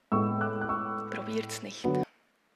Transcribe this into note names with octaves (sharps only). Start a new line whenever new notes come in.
A2 G#3 B3 C#6 E6
D6 F#6
F#6
C#6 E6
D3 F#3 B3